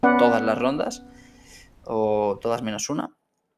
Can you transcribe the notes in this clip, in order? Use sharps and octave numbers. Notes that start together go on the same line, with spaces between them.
B3 C#4 B4 D5 F#5